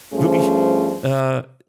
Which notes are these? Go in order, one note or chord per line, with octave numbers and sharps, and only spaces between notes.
G2 F3 A3 C#4 G#4 C5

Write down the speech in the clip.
wirklich äh,